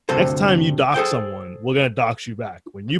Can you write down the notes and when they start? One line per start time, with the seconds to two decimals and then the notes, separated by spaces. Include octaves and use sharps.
0.09 D2 G2 C3 A4 C5
0.94 G#4 A4 C5 G5